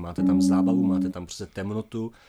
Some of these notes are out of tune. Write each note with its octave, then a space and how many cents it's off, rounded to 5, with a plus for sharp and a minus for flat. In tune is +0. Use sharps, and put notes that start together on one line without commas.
G3 -40 C#4 +0